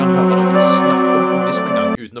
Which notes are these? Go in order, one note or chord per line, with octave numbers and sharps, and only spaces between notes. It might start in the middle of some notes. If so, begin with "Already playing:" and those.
Already playing: F#3 C4
D5
D5
F#3 A3 C4